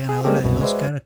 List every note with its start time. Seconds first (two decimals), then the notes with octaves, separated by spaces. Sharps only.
0.09 G#4
0.24 G3 G#3 A#3 C4 G4 A4
0.44 C2 F#2 B2
0.61 G#3 F#4 B4 C5 D5 E5